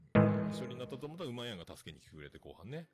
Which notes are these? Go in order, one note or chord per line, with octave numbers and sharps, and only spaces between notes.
A2 D#3 E3 G#3